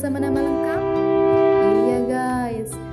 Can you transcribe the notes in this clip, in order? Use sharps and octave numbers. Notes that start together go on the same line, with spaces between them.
E4 G4